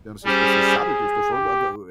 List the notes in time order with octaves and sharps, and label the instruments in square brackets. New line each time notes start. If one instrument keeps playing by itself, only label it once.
[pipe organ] G3 C#4 G4 C5 [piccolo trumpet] G#4
[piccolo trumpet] G4